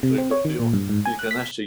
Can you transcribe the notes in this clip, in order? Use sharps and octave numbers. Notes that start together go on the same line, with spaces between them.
C3
C4
C#5
D#3
A#2
G2
G#2
G#5
F#6
B6